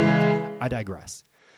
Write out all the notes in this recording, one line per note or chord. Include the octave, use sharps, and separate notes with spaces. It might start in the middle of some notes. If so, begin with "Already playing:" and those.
Already playing: C#3 E3 G#3